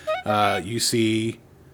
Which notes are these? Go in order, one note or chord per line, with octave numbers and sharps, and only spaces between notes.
D#5
F#5
D#5
F#5